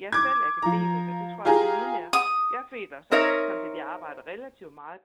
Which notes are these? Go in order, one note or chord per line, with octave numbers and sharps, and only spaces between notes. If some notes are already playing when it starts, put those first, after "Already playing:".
D6 G#6
F3 A#5
F4 G4 G#4 A#5
D#6
C4 D#4 A#4 C#5 E5